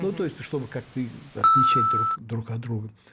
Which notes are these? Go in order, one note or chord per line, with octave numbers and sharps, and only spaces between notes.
E6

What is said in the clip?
ну, то есть, чтобы как-то отличать друг, друг от друга.